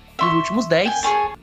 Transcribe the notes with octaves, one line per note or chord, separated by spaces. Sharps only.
E5 C6 C#6
G5 G#5
G#4 C#5 G#5 A5